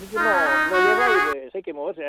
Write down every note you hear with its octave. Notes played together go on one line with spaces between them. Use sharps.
F4
D#4
C#4
D#4
F#4
G#4
F#4
G#4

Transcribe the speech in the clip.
sitios no, no llega y pues hay que moverse.